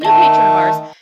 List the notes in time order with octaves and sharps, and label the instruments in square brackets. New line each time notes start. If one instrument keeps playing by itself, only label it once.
[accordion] D#3 A3 [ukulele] D#5 A5